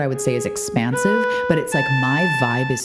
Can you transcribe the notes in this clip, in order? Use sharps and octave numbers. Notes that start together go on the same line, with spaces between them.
G#4
B4
A5